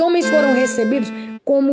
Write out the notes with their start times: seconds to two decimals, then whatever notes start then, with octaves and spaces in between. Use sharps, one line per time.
0.21 A3 C5
0.91 A3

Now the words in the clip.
homens foram recebidos como